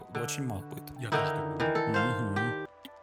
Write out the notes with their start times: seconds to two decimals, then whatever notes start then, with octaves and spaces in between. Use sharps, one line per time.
0.15 D3
1.12 D3 D#3 D#4 E4
1.60 D#3 E3
1.75 A4
1.94 C5 F5
2.36 G4